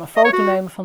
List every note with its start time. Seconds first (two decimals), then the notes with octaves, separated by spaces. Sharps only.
0.16 D#5
0.25 C#5
0.33 F#4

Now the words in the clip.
een foto nemen van